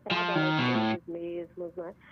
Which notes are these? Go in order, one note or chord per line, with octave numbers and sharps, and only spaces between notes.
F3
D#3
B2
A2